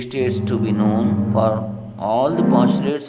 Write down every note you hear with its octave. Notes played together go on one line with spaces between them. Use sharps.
G2 A#2 G#3
D3 E3 G3 A3 A#3 C4